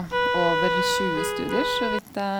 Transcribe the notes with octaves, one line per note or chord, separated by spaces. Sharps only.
B4
G#4
B4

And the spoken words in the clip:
over 20 studier, så vidt jeg